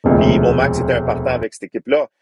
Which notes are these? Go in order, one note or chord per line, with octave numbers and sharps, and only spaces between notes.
E1 D2 C3 F3 G#3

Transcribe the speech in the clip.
Puis Omax était un partant avec cette équipe-là.